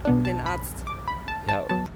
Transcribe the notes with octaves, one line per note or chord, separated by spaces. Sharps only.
B2 B3 D4
A5
B5
D6
B5
A5
A5
F#3 B3 A5